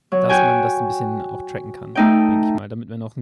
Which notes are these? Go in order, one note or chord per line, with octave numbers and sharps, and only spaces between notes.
F#3
F#4 G5 G#5
A3 D#4 G5